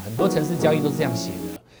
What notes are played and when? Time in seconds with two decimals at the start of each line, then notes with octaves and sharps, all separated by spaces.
0.17 F3 A#3 D#4 F#4 B4
0.59 A#2 F#3 A#3 D#4 F#4
0.99 F3 A3 C#4 E4
1.39 D#4 G#4